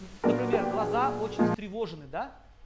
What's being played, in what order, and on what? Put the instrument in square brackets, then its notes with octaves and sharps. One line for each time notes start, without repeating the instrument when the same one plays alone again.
[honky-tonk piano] A#2 F#3 B3 D4 A#4
G4
G#4
A#2 F3 G#3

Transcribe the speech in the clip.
Например, глаза очень встревожены, да?